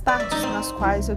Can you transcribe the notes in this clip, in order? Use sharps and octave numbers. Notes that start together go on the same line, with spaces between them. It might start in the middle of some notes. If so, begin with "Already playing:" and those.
D5
E5
D#4
C4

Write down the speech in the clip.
tardes nas quais eu